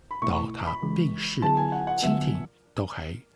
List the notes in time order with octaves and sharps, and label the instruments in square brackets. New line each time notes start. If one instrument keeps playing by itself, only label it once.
[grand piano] B5
[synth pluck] B2 A3 E4 [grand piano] C#6
[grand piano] B5
[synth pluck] C#3 E3 G#3
[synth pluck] D3 F#3 B3 E4 G#4 [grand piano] A5
[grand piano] G#5
F#5
F#5
[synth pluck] D3 F#3 B3 [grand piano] E5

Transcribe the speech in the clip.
到他病逝，清廷都还